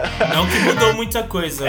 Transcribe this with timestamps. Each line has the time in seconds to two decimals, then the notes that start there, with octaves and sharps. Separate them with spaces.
0.05 G2 A#3
0.24 E3 C#5 G5
0.39 E2 F4 B4
0.60 F3
0.77 C3 D4 A#4 D#5 A5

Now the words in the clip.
Não que mudou muita coisa.